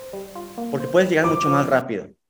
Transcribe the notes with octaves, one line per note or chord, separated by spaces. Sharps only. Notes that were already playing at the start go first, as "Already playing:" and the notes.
Already playing: C5
G3
F4
A#3
C5
G3
F3 D6
F3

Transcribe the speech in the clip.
porque puedes llegar mucho más rápido